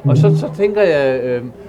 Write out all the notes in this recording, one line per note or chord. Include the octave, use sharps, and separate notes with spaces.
C#3
B2
D#3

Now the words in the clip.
Og så, så tænker jeg, øh,